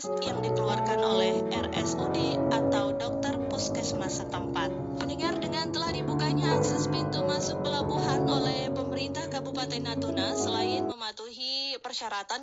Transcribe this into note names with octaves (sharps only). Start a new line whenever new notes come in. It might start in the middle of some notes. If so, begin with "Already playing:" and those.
F#3 G#4
B1
A4
F#3
A3 A4
A3
F#3
E3
E2
E3
F#1 F#4
C#3 E4
C#4
E3
B3
A1 C#4
A1
A1
F#2
G#1
F#2
C#2 D4
C#3
C#2
F#3
C#3
E2
G#3 E4
E3
E3
D2
D3
D3
A4
G#1 B4
D3
G#1
F#3
F#1
F#3
D2 A4
F#4
C#3
E4
C#3 D4
C#3 C#4
F#2
F#2
D3
F#2
D3
F#2 C#4
F#2
E4
F#2
G#4
G#2 F#4
G#3 F#4
E4